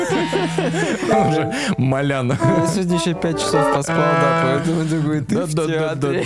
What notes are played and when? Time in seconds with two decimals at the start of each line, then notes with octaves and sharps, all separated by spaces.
0.10 E3 A#5
1.09 A4 E5 G5
2.40 E4
2.90 E4
3.10 G2 F#3
3.32 A2 D4 G4
3.52 C#4 A4 D5 A#5
3.88 E3